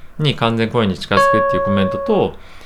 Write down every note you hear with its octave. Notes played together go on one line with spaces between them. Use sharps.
C#5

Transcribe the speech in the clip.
に完全雇用に近づくっていうコメントと、